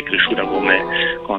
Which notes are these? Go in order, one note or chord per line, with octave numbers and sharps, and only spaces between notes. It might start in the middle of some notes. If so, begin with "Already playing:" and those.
Already playing: D3
F2
B3
D#3 G4
G#4
F2
B4
F3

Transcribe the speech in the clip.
è cresciuta come, come,